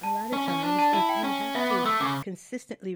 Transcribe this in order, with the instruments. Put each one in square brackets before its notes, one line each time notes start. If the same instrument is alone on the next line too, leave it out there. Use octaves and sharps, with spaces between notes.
[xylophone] A5
[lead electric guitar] C#4
C#4
[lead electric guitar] D4 [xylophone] A5
[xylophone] A5
[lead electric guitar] E4 [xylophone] A5
[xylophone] G5
[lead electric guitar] C#4
[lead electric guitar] B3 [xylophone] E5
[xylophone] D6
[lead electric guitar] A3 [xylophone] E6
[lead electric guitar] C#3 [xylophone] D6